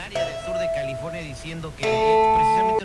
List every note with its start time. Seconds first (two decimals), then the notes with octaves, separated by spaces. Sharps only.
0.16 E5
1.83 A3